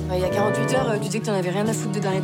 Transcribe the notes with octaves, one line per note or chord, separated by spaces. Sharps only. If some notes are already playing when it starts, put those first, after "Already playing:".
C#3 F#3 A3 B4 D5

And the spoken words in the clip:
Il y a 48 heures, tu disais que t'en avais rien à foutre de Darry